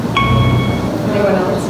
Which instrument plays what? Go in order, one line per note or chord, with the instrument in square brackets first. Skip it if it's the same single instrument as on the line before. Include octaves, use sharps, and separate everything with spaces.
[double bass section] B1 F#2 A2 [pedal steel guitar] C#6